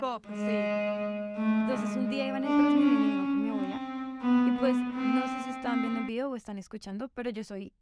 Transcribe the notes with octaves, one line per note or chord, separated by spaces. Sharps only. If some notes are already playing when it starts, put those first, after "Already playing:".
G#3
A3
G#3
G#3
D4
C#4
C4
B3
B3
C4
C4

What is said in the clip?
cop, sí. Entonces un día iba en el Transmilenio con mi abuela. Y pues no sé si estaban viendo el video o están escuchando, pero yo soy